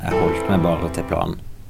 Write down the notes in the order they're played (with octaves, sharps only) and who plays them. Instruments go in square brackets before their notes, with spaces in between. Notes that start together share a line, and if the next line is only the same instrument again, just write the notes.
[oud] E3 [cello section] G3 C4 [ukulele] A4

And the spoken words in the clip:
jeg holdt meg bare til planen.